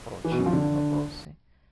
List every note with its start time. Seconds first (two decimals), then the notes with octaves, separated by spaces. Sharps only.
0.25 E3
0.32 B2
0.39 F#2
0.46 F3
0.53 D3